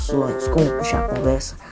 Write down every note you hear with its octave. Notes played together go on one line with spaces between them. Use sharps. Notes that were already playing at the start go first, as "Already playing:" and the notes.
D3
D3
C3
C3
A#2
C3
A#3
G#3
G3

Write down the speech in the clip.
sonhos, como puxar conversa,